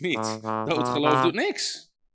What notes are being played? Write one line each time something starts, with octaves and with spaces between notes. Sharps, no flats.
A2
A2
B2
C3